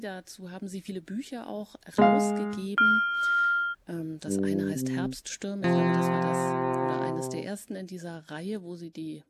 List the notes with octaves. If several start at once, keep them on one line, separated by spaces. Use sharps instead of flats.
G#3 F5
F6
G2
C3
C3 F3